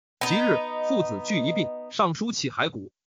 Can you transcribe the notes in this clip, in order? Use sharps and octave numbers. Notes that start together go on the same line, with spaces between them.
B3 D#4